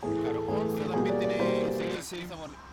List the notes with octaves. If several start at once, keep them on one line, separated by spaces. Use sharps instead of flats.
A2 E3 A3 G#4
A4
A2 E3 A3 G#4
B2 G3 A#3 G#4
D5
D5
B2 G3 A#3 C5